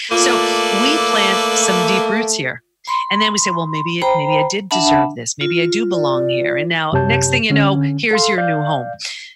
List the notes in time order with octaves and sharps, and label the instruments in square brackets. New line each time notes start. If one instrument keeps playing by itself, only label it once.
[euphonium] A3 [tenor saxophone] A#3 [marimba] F4 [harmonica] A4 B4 D5
[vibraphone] B5 C6
C5 G5 A#5 B5
D4 E5 F#5 A5 B5
F4
[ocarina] D5
[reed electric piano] F#2 C3 G4 C#5 A5 G6
D3 C#4
A4 F5 C6
D5 F5 G6